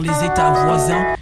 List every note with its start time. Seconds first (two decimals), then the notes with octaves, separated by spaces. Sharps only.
0.08 D4
0.22 F#4
0.37 E4
0.55 D#5
0.68 A3
0.91 E3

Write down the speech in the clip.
les États voisins